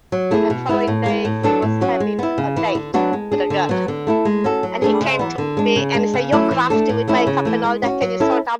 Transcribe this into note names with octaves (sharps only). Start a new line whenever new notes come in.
F#3
A3 E4 G#4
B2
G#3 B3 E4
A2
G#3 B3
A2
F#3 B3 D4 A4
A2
F#3 C#4 F#4
G#3
B3 E4
C#3
E3 B3 E4
D3
F#3 B3 D4 F#4
G#3
D4 G#4
D3
F#3 B3
D3
A3 E4 A4
G#3
C#4 F#4 A4
F#3
A3 D4 G#4
C#3
E3 B3
D3
G#3 D4
C#3
G#3 D4
C#3
F#3 A3 C#4 E4
E3
A3 D4 A4
A2
E3 A3 C#4 E4
C#3
E3 A3
G#3
C#4 F#4
F#3
C#4 E4 A4